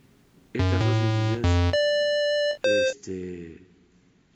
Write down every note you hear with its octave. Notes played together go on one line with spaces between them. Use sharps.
F#2
A2
F2
D5
C5